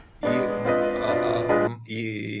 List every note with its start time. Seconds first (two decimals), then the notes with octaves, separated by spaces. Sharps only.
0.23 G#3 B3 D4
0.65 C4 F4 B4 D#5
1.07 B2 B3 D4 F4
1.49 G#3 D4 F4 G#4 B4